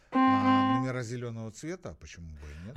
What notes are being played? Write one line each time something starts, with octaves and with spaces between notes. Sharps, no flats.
C4
C4